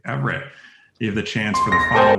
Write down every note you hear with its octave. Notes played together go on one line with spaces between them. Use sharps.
C6
A#6
A4 A#4 C5 G5 G#5